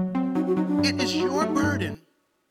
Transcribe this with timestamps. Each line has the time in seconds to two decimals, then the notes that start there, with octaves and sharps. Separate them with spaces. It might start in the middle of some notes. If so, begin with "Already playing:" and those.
Already playing: F#3
0.15 C4
0.35 F#3 D#4
0.47 F#4
0.57 F#3 D#4
0.67 D4
0.79 G2
0.99 F#3
1.12 D#4
1.20 F#3 F#4
1.34 G4
1.41 A3
1.48 D#4
1.63 G2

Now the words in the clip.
It is your burden